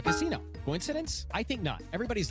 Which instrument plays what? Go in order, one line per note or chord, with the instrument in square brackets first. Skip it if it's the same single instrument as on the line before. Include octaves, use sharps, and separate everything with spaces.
[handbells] D#4 G#4 G#5 E6 F6 G6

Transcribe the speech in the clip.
Casino. Coincidence? I think not. Everybody's